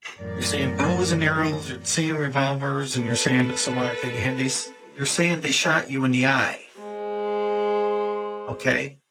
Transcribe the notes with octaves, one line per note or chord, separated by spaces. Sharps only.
F#2 A2 E3 A#4 D5
A4 B4
G#3 C5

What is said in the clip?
You're saying bows and arrows, you're saying revolvers, and you're saying some other thing. And they, you're saying they shot you in the eye. Okay?